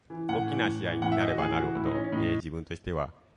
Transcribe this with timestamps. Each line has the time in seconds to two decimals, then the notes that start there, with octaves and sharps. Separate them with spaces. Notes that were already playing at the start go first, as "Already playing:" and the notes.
0.10 E3
0.29 A2 F#5
0.47 E3
0.65 A2
0.84 E3
1.02 A2 F#5
1.12 E5
1.20 E3 D#5
1.30 F#4
1.38 A2 G#4
1.58 E3 F#4
1.75 A2 E4
1.85 D#4
1.94 E3 C#4
2.04 C#4
2.12 A2 D#4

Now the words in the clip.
大きな試合になればなるほど、えー自分としては、